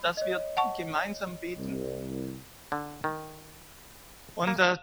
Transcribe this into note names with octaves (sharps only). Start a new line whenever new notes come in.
C#5 D#5
F#5 A5 C#6
C2
D3
D#3
A#3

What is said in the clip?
dass wir gemeinsam beten. Und äh,